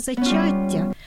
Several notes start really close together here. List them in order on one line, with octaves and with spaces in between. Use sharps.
B3 C#4 F4 G3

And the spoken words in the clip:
зачаття,